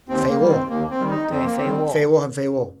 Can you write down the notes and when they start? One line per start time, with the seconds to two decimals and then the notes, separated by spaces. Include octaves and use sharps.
0.09 D#2 C4
0.28 A#3
0.39 D#3 G3
0.49 C4
0.69 D#2 A#3
0.90 C4
1.00 D#3 G3
1.10 D#4
1.30 F2 C4
1.43 A#3
1.56 D#3 C4
1.65 G3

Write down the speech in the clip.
肥沃，对，肥沃，肥沃很肥沃。